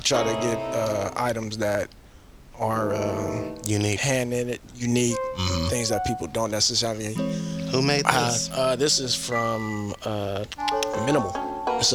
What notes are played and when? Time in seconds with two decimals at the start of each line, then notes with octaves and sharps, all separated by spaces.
0.13 C3 A#3 C#4 D#4 E4 G#4 A4
2.73 D#2 E3 A3 D#4
5.11 C5
5.47 C#5
5.90 F#5
7.16 E3 G#3 C4 C#5
9.32 D6 B6
10.58 D4 G#5 C6
10.72 A4 C#5 G5
10.93 A3 C5
11.11 G5 C#6
11.35 D2 C#4 A5
11.67 A#3 F#4 B4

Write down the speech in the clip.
try to get uh, items that are um, Unique. hand in it, unique Mm-hmm. things that people don't necessarily Who made Uh, this? uh, this is from uh, Minimal. It's